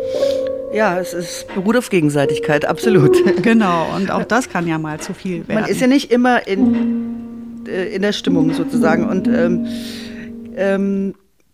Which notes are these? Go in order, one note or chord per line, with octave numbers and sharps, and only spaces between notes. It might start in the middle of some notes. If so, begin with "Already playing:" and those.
Already playing: A#4 C5
C5
C#5
A#4
F#4
F#4
F4
C4
A#3
C#4
C4
A#3
G#3
A#3